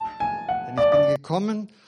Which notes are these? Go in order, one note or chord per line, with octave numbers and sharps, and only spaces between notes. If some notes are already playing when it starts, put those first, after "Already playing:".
Already playing: A5
G#5
F#5
D5
D5